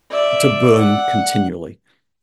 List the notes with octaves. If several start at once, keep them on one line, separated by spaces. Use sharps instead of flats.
D5 E5
F#5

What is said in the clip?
to burn continually.